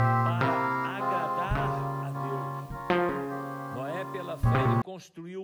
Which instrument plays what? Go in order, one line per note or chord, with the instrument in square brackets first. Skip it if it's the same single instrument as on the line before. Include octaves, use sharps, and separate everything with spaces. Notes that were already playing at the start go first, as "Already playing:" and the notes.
Already playing: [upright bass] A#2 [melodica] C4 G4 C5 E5
[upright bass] C3 [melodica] A#3 E4 A#4 F5
[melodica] G#3 C4 F4
[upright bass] C3
[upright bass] C#3 [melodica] G3 A#3 F4
[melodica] G3 A#3 C#4 F4
[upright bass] C#3 [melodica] C#4 F4 A#4
[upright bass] F3
C#3
[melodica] A#3 C#4 G4 C5
G3 A#3 F4
[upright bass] A#2 [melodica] G#3 C4 G4 C#5
[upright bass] C3
A#2